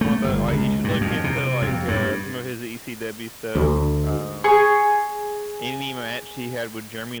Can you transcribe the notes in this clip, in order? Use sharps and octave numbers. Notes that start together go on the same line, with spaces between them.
A3
G1
C#2
G2
F2
C3
F2
G2
D2
G#4 C#6